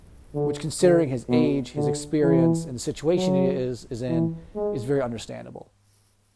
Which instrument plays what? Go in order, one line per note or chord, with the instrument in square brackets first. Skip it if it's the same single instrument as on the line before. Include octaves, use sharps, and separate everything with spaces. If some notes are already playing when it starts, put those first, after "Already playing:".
[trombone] D3
D3
B2
D3
E3
F#3
E3
G#3